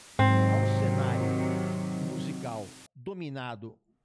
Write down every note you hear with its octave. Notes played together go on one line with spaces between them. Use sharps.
G#2 C3 D#3 F#3 C4